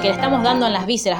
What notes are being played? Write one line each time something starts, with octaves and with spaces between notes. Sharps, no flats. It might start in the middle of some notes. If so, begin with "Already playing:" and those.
Already playing: A#2 F3 C4 F5
A#2 F3 C4 G5
A#2 G3 C4 A#5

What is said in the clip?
que le estamos dando en las vísceras